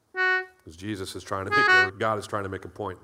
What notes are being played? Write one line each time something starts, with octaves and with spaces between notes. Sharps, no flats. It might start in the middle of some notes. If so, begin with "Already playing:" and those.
F#4
G#4
F#4